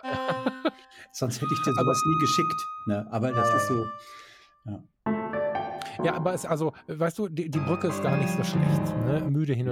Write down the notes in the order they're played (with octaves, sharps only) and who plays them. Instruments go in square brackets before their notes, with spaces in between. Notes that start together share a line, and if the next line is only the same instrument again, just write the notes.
[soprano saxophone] C4
[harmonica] D#6
D5
[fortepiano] A3
D5
G5
B1
[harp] G1 E4 D#6
D4 E4 G4 C#5 C6 C#6
C#2 F3 G5 G#6 D#7 E7
D3 E3 F3 G#3 A3 C4
G#1 D#2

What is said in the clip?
Ja. Sonst hätte ich dir sowas aber, nie geschickt. Ne? Aber das ist so, ja. Ja, aber es, also, weißt du, die, die Brücke ist gar nicht so schlecht. Ne? Müde hin mhm.